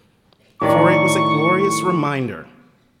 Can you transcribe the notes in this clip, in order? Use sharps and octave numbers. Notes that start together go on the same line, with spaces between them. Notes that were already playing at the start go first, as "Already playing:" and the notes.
A2 D#3 D5 C#6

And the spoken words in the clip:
for it was a glorious reminder